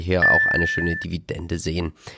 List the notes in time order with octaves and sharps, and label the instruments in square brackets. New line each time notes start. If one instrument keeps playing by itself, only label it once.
[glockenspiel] A6